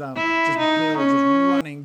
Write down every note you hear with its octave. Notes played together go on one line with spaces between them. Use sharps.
E4
D#4
C#4